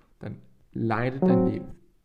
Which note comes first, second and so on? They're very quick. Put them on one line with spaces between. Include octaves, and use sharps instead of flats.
F#3 F#4 C4